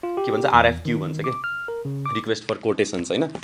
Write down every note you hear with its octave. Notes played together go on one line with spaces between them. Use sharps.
F4
G4
E2
D#3
D6
F6
A#4
C#3
D6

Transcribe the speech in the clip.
के भन्छ आरएफक्यू भन्छ क्या रिक्वेस्ट फर कोटेसन्स होइन?